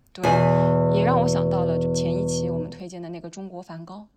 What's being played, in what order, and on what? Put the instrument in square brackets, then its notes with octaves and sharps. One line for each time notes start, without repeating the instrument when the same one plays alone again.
[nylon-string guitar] E2 B2 G#5